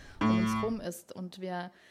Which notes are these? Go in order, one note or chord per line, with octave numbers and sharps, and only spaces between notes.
A2